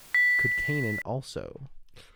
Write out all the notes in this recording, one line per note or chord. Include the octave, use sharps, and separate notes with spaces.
B6